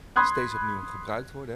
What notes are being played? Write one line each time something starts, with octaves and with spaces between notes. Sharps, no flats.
B5 C6 D#6 F#6 G#6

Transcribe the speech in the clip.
steeds opnieuw gebruikt worden.